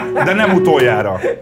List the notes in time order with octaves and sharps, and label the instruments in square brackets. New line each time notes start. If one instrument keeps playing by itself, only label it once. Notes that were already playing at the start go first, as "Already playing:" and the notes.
Already playing: [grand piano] A#2 [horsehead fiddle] F#4
[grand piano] F3 A3 D4
[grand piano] G2 [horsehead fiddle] F#4
[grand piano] D3 G3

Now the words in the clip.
De nem utoljára.